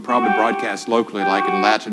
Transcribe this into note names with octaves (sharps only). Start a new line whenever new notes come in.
F#4
G4
G4
F#4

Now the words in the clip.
probably broadcast locally, like in Latin